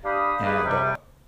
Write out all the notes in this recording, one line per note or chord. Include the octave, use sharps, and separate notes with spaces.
D4 G4 F5 B5 D#6
D#4 G4 G#4 B4
C3 G3